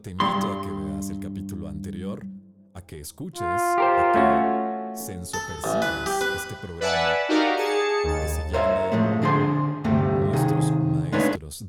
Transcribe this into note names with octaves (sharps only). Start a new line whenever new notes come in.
G2 C6
F4
G4 A#4 C5
A3 C#4 F#4
A4
A1
B4
G4
B4
B4 D5 E5 F#5 G#5 A5
D#4 F#4 G4 A#4 D5 F5
G#4 A5 C#7
D#2 A6
A#4 C5 C#5 E5
A2 F3 G#3 A3
D3 D4 G#4 C5 C6
D2 G2 C3 G3 A3
C3 D#3 G#4
G#3 A3 D4 D#4 B4 C#5